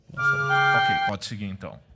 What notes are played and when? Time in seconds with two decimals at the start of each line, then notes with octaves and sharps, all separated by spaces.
0.18 C#3 D6 F6
0.50 G5 C7